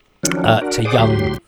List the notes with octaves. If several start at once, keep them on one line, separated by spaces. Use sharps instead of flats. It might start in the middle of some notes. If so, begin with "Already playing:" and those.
D#3 F3 F#3 C#4 D4
D4 F#4 A#4
G#4 C5 D5 F#5 D6 D#6
D2 A2 F#3 G4 C6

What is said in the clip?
uh, to young